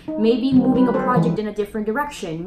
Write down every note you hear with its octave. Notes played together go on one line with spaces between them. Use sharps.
D#4
D#3 G3 C4
F#3 B4
C4 A4 C5
E3 F3 G#3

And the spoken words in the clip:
maybe moving a project in a different direction.